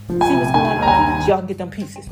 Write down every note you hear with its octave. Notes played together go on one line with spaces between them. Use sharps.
F3
G#5
C3
D#3 G#5
D#2
A#5
G#5
D#3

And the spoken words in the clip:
See what's going on so y'all can get them pieces.